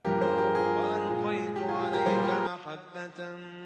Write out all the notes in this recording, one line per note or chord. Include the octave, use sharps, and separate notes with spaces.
G2 F3 A#3 G4 A#4
G#4 C5
G4 A#4
F4 G#4
A#2 G#3
G4
F4 G#4
G4
G4 A#4
A#2 G3 A#3 G#4 C5
G4 A#4